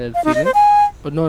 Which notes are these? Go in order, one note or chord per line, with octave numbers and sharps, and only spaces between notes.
F5
D#4
D#5
C5
G#5